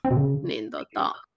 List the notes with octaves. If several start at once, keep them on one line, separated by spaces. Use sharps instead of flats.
C4
B2
C#3